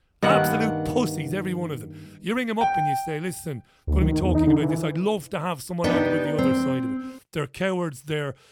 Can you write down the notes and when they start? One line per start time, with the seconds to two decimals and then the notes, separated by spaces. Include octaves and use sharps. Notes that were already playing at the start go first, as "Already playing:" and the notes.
0.22 G2 D#3 A#3 F#5
2.61 G5
3.87 D2
4.01 D#3
4.22 E2
4.35 D#4
4.47 D3
4.59 E3
5.84 B3 D4 D#4 G4 B4
6.38 C4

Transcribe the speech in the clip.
Absolute pussies, every one of them. You ring them up and you say, listen, going to be talking about this. I'd love to have someone on to put the other side of it. They're cowards, their,